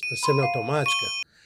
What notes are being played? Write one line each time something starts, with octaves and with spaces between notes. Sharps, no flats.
D#7
B5 C6
F5
C#6 D#7 G7